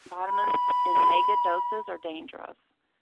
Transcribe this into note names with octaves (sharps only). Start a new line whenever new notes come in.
B5